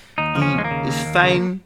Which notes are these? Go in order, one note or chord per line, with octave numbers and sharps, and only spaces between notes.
D#2 D#4
F3
C#4
D#2 G#3
A#3
C#3
D#2
D#2
C#3